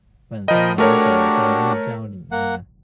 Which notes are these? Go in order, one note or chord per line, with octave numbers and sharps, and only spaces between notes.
F3 A#4 D#5 G5 B5
A3 D4 F#4 G4 A#4 C#5
A#3 F#5